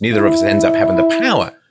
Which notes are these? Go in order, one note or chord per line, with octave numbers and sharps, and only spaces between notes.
E4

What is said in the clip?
Neither of us ends up having the power